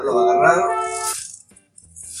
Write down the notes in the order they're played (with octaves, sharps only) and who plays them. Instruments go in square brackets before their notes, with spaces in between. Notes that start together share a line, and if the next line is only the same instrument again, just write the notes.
[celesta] F#4 [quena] F5
[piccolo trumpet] A4